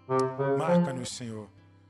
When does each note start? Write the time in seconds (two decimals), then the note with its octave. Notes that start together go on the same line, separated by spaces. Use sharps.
0.10 C3
0.39 C#3
0.67 F3